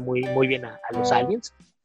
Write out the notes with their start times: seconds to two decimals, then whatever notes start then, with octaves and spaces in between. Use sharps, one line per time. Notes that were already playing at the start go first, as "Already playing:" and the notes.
0.23 D5 G5
0.93 G2 B2 B3